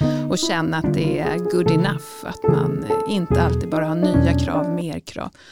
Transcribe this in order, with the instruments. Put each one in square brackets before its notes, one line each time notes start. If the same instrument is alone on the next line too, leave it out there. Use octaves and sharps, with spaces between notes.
[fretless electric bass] D3 G3 B3 D4 [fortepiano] D#4
[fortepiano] E4
[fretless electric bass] D3 G3 B3 D4 [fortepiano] F4
[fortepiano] F4
G#4
G#4
[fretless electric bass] C#3 E3 A3 [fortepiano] A4
[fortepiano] A4
[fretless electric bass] C#3 E3 A3 [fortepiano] G#4
[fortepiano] A4
[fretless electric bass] E2 B2 F#3 B3 [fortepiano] G#4
[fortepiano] D#4
D4
[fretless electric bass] E2 B2 F#3 B3 [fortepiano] C#4
[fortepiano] D4